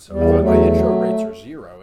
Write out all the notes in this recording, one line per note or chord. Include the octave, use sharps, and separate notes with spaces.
E2 G3
E2 F#3 A3
F#3